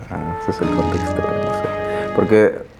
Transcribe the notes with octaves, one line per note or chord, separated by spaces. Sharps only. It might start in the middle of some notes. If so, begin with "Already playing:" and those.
A4
G1 F2 D4 D#4 G#4
D5 D#5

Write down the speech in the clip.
Ah, ese es el contexto, güey, no sé. Porque,